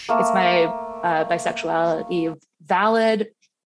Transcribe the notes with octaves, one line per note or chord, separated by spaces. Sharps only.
A3 A#3